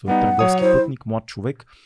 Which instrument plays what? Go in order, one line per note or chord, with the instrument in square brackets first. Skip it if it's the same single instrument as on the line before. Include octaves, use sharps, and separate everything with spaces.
[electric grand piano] G3 B3 D#4 [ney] F#5
[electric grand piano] F#3 C#5 D#6
[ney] E4 [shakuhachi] C5